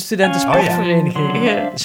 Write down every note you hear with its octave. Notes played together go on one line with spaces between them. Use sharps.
C#4 F5 G#5
F3 A5
D3 F#3 C6
D4 C5 E5 F5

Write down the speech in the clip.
studenten Oh ja. sportvereniging. ja. Ja. Is